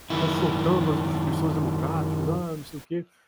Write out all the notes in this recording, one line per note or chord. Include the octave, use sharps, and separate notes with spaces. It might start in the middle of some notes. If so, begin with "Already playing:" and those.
F#2 D#3 E4